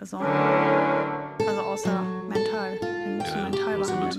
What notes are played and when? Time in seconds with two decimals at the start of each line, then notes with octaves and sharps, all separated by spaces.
0.21 A2 D3 F#3 C#4 D4 A#4 B4
1.40 A4
1.85 F#3
2.35 A4
2.82 F4
3.20 G5
3.53 G4
3.88 F#4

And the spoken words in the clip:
Also, also außer mental. Den musst ja, du mental behandeln.